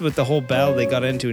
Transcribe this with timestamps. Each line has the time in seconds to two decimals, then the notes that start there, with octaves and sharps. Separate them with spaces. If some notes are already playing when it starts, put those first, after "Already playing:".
0.18 C5
0.51 F#2
0.66 C#5